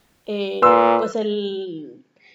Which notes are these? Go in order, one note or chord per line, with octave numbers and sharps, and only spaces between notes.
A#2 B4 C6 E6